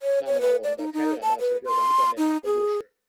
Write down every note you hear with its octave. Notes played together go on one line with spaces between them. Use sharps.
C#5
C#5
B4
D5
D#4
D#4
A5
B4
C6
D#4
G#4